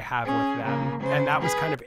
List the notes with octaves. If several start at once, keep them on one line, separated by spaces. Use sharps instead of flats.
C#4 G#4
C#3 A#3
C#3 C5
G#4 B4